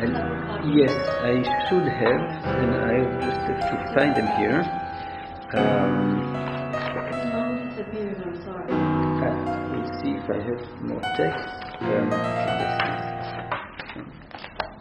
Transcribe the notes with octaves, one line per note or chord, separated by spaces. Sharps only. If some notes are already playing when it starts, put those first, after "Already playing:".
Already playing: E2 C#3 E3 G3
C#5
D#5
G#5
G5
E2 C3 E3 G3
G5
F5
G5
G5
G#5
G5
C#3 F#3 B3 F#5
E5
D#5
E5
F#2 D#3 F#3 B3
F5
F#5
A#2 F3 A#3
D#5
E5
F5
F#5
G5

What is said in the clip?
have and- another copy? yes, I should have, and I just have to find them here. Um, mine disappeared, I'm sorry. I will see if I have more text. Um, okay, this is.